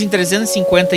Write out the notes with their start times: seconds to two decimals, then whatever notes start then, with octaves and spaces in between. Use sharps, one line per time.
0.01 D#3 C#4
0.13 D4
0.25 C#4
0.40 F#3 A#3 C#4
0.79 D#3 D4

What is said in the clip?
em 350